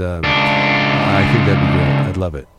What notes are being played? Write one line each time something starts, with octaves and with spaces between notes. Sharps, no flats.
C#2 D4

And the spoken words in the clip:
um, I think that'd be great. I'd love it.